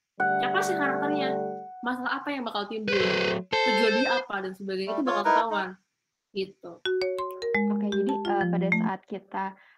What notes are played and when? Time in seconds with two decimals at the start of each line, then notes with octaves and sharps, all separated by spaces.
0.20 D3 G3 A3 F#5
2.88 B4 C5
3.01 F#3 A3
3.53 A4 C5
4.87 G3 A3
5.06 F4 C#5
5.25 D#4 E4 A#4 B4
5.50 D#4
6.85 F#4
7.02 C#5
7.19 C6
7.42 A#4
7.55 G#3
7.92 G4
8.09 A5
8.25 F4
8.41 F3
8.72 A3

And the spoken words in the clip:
Siapa sih karakternya? Masalah apa yang bakal timbul? Tujuan dia apa dan sebagainya itu bakal ketahuan gitu. Oke, jadi uh, pada saat kita